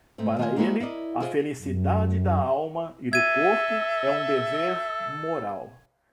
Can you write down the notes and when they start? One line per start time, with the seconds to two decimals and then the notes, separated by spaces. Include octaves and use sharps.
0.18 G#2 A3 C4
0.39 D#3 F4 G4 A#4 D#5 G#5
0.56 G#3 A#3 C4 E4 F#4 G#4
0.80 E4 A#4 D5 D#5
1.20 E4 F4 G#4 C5 C#5 D#5
1.61 F#2
3.13 A4 E5 G#6 D#7